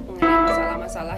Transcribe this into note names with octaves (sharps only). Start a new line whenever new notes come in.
E4